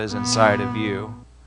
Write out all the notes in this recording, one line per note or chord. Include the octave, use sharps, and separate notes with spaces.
A#2 B3